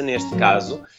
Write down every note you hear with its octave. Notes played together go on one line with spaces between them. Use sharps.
C#4 A#5
A2 F3 F#3 F4 A#4 B4
D4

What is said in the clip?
neste caso,